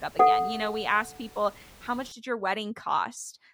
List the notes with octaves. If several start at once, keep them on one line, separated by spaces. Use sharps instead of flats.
A4 F#5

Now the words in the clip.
up again. You know, we asked people, how much did your wedding cost?